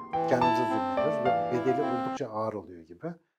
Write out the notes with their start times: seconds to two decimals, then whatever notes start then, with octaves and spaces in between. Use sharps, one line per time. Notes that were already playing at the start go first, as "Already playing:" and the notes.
Already playing: C6
0.13 E3 G5
0.41 E4 A5
0.70 C4
0.97 A3 D5
1.25 E3 F5
1.54 E4
1.67 F5
1.82 C4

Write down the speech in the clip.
Kendimize zulmediyoruz ve bedeli oldukça ağır oluyor gibi.